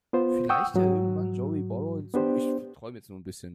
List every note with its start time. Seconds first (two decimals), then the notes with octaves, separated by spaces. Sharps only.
0.13 B3 F4 C5
0.49 F#5 G5 C#6 D#6 E6
0.74 G#2 F#3 F#4
2.14 B3 D4 G4 C5